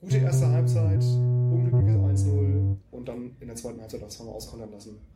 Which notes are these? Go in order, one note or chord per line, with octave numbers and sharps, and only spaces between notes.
C3
C3
B2
A2
G2
B2
B2
G2
A2
G2